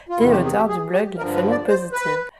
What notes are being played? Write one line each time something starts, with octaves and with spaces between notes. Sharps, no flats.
F4
E2 C3 D#3 E4
G4
G#4
G4
G#4
G4
G2 D3 F3 A#4
B4
D5
C5
B4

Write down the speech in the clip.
et auteure du blog La famille positive.